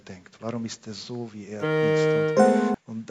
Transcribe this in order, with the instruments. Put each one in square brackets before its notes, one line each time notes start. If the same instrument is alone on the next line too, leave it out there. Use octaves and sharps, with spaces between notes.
[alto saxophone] D#3 [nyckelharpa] A#4
[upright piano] G#3 A3 B3 [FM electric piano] C5 F#5